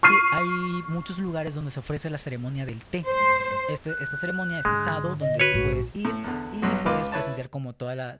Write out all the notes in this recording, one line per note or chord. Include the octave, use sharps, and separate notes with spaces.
C#6 F6 C7 D#7
C5
F#6
G#2 D3 G#3
D#5
F#4 B4 C#5
A#1 G#2 F#4
A2
E2 D3
B1 G2 F#3
C#2 F4 B4 D6
E4 B4 C#5 A5